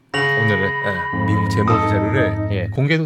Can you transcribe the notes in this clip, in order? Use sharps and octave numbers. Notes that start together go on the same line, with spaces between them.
C#3 B5 A#6 F7 F#7
F2 G#2
D#4 A4 D#6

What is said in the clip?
오늘은 예, 미국 네. 재무부 자료를 예. 공개도